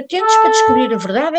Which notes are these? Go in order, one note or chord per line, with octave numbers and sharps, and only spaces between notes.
A4